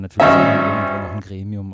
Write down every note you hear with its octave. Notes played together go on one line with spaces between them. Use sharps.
G#1 G2 C#4 D#5 E5